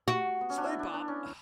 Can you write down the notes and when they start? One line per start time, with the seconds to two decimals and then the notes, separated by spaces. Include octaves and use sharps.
0.08 F#4
0.41 B3
0.50 C#4
0.58 D4
0.64 E4
0.79 D4
0.94 D4
1.08 C#4